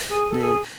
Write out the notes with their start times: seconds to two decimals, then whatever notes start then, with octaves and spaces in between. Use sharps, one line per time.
0.09 G#4
0.29 A4
0.42 G#4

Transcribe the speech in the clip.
で、